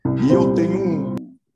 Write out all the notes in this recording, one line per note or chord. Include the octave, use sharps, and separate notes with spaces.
C2
A#2 G3 C4